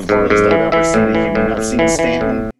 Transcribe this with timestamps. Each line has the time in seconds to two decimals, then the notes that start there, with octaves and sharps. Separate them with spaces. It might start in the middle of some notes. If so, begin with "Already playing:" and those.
0.09 G#2
0.30 G#2
0.51 E3
0.72 E3 E5
0.94 A2
1.15 E3
1.35 A2
1.57 A2
1.79 E3
1.99 E3
2.21 A2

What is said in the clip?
farthest. I've ever seen a human. I've seen Stanton